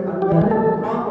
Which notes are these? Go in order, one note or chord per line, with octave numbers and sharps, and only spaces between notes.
G4
E3
G#3
A4